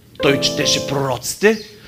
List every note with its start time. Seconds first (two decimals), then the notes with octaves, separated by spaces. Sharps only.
0.20 C5
0.27 C3 E3 A3 D5
0.61 C5